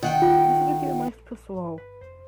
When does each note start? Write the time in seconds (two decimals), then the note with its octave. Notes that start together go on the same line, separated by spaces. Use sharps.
0.03 D#3 F#5 G5
0.22 F4